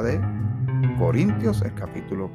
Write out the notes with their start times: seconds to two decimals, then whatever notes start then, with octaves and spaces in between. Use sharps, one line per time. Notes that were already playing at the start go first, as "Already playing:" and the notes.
0.08 G2
0.23 G#2
0.38 B2
0.54 C3
0.68 C3
0.83 B2
1.29 G#2
1.52 G2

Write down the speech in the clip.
de Corintios, el capítulo